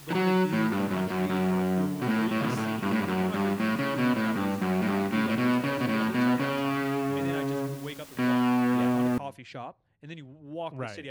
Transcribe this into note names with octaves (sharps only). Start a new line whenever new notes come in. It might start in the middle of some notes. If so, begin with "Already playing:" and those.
E3
F#3
A2
G2
F#2
F#2
F#2
B2
A2
A2
C#3
B2
A2
G2
A2
G2
F#2
G2
A2
C#3
B2
A2
G2
F#2
A2
G2
A2
A2
B2
C#3
B2
A2
B2
C#3
B2